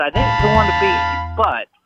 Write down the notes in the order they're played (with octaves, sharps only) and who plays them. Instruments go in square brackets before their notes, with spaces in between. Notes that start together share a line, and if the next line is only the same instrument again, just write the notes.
[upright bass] A2 G#3 [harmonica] F5 A5 B5
[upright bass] C#3
E2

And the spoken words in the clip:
I think he's the one to beat. But